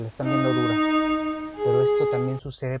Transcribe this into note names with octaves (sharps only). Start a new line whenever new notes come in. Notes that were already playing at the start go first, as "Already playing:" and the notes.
D#4
G#4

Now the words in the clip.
le están viendo dura. Pero esto también sucede